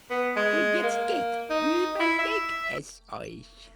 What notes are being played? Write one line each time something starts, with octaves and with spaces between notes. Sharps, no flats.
B3
G#3
A#3
D#4
E4
E5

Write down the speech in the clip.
und jetzt geht, überlegt es euch.